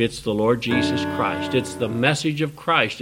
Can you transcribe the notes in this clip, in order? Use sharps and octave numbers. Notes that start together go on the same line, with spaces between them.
F#2 D3 D4 G#6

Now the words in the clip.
It's the Lord Jesus Christ. It's the message of Christ.